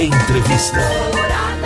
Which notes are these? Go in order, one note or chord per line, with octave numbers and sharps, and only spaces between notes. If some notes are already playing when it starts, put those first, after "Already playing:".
B5 F6 A6 A#6 C#7
F4 C5 A5 G#6 C7 F7
A5 G6 A6 A#6
F5 A#6 G7
C6 A6 A#6 C#7 F7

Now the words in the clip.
Entrevista.